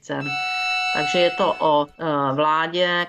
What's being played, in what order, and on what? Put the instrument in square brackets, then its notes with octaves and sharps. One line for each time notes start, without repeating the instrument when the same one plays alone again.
[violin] F#5 E6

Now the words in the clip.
cen. Takže je to o e, vládě,